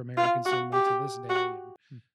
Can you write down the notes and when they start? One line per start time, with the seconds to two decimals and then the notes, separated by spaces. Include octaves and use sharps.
0.17 F4
0.46 F#4
0.73 G4
1.30 F#4